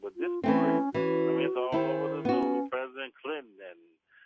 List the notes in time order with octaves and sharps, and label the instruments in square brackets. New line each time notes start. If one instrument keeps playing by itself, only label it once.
[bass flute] F4
[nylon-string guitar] E3 A3 C4 [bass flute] C#4
[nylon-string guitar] E3 C#4 [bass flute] F#4
[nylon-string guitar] D#3 E4 [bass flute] C5
[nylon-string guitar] B3 F#4 [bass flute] C#4